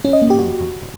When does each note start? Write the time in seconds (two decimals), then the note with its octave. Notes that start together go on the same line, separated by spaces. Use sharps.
0.05 C#4
0.13 D#5
0.22 A#3
0.30 G4
0.39 F#4